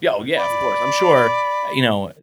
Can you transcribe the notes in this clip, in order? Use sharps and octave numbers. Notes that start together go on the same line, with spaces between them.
D5 B5